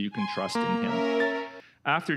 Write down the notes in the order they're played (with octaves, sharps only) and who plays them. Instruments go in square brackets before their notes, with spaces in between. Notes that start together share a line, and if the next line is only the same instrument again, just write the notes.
[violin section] G#5 C6
[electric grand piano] A#3 [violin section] A#5
[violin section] C#4 A#4 E5
[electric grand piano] A6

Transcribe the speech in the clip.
you can trust in Him. After